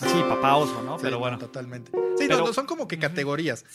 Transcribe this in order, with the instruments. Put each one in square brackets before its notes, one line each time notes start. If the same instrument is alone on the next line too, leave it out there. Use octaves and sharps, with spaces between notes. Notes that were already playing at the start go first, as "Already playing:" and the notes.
[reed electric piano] C4 F4 C6 [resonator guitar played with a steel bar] D4 G4 C5
[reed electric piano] F#4 A#4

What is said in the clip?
sí, papá oso, ¿no? Sí, pero no, bueno, Totalmente. Sí, Pero- no, son como que categorías.